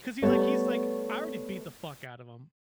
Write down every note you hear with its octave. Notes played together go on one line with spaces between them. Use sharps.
G3 A3 B3 A4 C#5